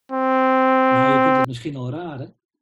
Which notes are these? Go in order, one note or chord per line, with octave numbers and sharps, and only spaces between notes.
C4